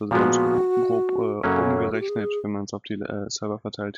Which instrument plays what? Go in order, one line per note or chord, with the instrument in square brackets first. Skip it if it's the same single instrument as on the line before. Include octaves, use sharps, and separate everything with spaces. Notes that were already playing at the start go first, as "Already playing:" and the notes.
[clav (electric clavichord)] A#2 F3 G#3 B3 [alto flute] F#4
[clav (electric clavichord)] F#2 C#3 F#3 A#3 C#4 [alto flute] A4
[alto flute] F#4
G4
G#4